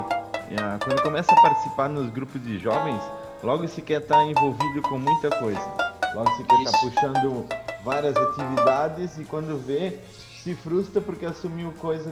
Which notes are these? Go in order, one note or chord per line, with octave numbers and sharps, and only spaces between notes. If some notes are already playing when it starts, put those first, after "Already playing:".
Already playing: E3 G3 A#3
F5
E5
D#5
D5
C#5
D5
D#5
A5
A#5
A5
C#3 E3 A3 C#4
A#5
A5
B5
B5
A#5
E5
B2 G3
F5
F#5
B5
A#5
A5
G#5
G5
E5
E5
E5
D5
C3 F3
D5
E5